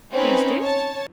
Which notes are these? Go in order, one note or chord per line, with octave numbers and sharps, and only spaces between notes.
C4 C#4 D#4 B4
C#5 A5